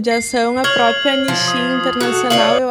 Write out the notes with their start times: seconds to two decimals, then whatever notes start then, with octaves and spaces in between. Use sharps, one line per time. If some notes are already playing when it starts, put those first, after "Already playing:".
0.11 C7
0.64 C#5 F6 G#6 F#7
1.28 F3
1.48 D#6
2.01 F#4 A4
2.30 F4 C#5 D5 F#7